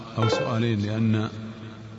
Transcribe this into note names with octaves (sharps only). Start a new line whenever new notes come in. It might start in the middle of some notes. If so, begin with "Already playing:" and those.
A4
C5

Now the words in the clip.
أو سؤالين لأن